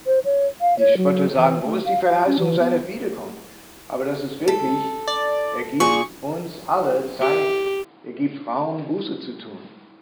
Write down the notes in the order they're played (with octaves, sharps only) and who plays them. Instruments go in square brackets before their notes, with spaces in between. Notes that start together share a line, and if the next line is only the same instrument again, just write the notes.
[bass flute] C5
C#5
F5
C#5
F#3
E3
A3
F5
F5
C#4
E3
B3
[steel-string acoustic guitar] A4
[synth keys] D5
[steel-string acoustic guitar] A#2 G#4 [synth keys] C#6
[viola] G4